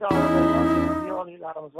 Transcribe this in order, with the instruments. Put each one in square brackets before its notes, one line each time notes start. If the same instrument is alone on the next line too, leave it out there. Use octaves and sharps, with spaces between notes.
[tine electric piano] E2 C#4 [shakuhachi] D#4 [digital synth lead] E4